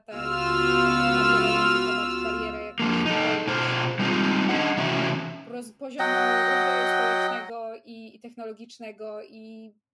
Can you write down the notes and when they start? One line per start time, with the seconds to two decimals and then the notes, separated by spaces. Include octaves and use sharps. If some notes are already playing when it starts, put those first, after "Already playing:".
0.13 C#2 B3 F4 F#4 E6 F6
2.80 F2 F3 A#3
3.05 D#4 A4
3.47 B2 F4 C5
3.99 G3 G#3 C4 D#4 F4
4.49 C#4 D4 D#5 F#5
4.77 C3 E3 C#4 F#4 E5
5.99 F#3 D#5 F#5 G5